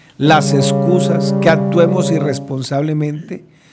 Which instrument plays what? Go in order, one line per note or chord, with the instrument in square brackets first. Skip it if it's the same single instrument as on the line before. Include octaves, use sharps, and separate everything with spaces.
[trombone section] C#3 G3